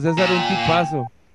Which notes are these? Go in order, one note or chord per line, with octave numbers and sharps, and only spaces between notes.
A#5
A#2 G#5
G5
G#5
G5